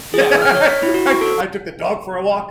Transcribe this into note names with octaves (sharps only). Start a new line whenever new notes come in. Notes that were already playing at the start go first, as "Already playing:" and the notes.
G#4
F6
C#5
B6
E4
F#4
C#6
A4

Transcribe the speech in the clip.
Yeah, Right? I took the dog for a walk.